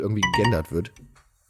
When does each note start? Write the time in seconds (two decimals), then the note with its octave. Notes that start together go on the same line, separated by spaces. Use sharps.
0.23 B5
0.34 A#5
0.45 A#5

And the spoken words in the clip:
irgendwie gegendert wird,